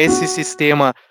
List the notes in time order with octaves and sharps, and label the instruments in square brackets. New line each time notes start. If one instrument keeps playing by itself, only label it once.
[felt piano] F#4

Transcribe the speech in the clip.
esse sistema